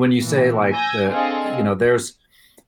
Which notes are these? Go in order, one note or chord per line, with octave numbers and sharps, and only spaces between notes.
A#2 E3
G#5 E6 G6 G#6 A#6
C4 D4 G#4 A4 D#5 F5